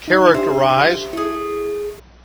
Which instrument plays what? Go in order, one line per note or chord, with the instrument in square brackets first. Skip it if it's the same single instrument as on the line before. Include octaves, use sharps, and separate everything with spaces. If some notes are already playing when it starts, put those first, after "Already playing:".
[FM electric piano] D#4
[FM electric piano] D4 G4 E5 [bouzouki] C5 G#5
[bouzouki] A3 G#4 [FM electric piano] E4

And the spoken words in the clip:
characterize